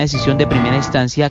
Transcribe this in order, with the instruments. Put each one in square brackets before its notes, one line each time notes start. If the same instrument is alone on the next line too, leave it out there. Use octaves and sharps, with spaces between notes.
[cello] E2 A#2 [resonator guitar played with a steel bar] D5
[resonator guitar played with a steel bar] A2 D3 C#4